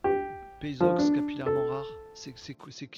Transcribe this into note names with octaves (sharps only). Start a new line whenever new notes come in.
G4
F3
D4
A4